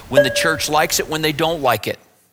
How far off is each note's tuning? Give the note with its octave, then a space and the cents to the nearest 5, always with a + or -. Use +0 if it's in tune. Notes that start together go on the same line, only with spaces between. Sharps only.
D5 -35